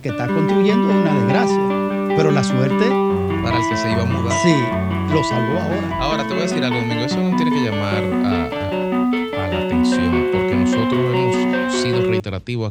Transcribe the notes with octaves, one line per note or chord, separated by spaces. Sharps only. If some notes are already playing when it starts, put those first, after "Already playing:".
D4
G3
G4
G3
D4
G3
G4
G3
D4
G3
G4
G3
D4
G3
G4
F#2
E3
E4
A3
F#2
E3
E4
A3
F#2
E3
E4
A3
F#2
E3
E4
A3
F#3
B3
A4
D4
F#3
B3
A4
D4
F#3
B3
A4
D4
F#3
B3
A4
D4
F#3
B3
C5
F#4
F#3
B3
C5
F#4
F#3
B3
C5
F#4
F#3